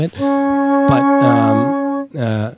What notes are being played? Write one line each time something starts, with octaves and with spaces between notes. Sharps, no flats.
C#4 C#5 C#6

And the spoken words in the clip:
it but um, uh,